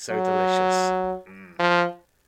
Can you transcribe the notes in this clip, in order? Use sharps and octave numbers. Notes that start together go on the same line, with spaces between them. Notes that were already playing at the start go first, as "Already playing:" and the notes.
F#3
F3